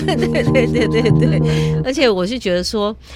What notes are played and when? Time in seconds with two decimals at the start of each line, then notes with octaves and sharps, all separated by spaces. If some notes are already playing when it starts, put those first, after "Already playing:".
Already playing: D#2
0.15 A#3
0.47 D#2
0.78 D#3
1.10 D#2
1.41 A#3